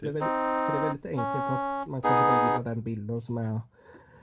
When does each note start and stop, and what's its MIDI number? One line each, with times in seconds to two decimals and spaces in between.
0.21 0.91 60
0.21 0.91 63
1.17 1.83 61
2.04 2.56 59
2.04 2.56 63
2.04 2.56 68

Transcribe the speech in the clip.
det är för det är väldigt enkelt att man kanske bara gillar den bilden som är